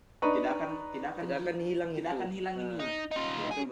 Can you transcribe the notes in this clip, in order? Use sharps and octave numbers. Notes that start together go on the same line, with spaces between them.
D4 D#4 B4 A#5 C#6
D#4
D#4 F4
G#4